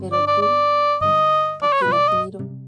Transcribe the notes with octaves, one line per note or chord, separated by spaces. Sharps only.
D5
D5
D5
D#5
D5
C#5
B4
D5
D#5